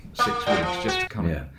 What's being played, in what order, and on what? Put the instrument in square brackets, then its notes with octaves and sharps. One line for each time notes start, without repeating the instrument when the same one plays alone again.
[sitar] A#3
A2
F3
F#4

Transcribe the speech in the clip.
six weeks, just to kind of Yeah.